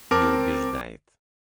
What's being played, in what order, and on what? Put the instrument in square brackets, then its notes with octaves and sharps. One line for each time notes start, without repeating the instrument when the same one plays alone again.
[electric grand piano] C4 A#4 A5 D6